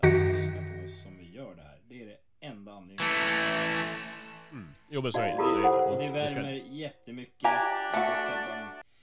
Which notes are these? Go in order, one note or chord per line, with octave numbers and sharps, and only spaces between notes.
F#2 D#3 F#4 A#6 C#7
E3 A3
D#4 F#4 D5 D#5 F5
E4 F4 G4 A4 A#4 D#6
C5 F#5
D4 G4 G#5 A#5
A3 F#4